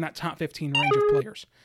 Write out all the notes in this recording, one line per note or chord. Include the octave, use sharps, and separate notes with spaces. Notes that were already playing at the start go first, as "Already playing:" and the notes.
A#5
G5
G#4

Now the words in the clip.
that top 15 range of players.